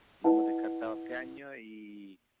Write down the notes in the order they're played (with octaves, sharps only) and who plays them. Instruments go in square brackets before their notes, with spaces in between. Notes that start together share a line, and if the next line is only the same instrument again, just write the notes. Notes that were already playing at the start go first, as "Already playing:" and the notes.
[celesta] E4 B4 D#5 F#5 A5